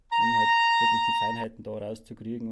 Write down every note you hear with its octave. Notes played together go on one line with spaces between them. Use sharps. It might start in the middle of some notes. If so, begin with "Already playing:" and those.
A#5